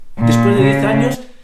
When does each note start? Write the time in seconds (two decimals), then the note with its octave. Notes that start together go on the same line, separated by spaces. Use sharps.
0.18 A#2
0.60 C#3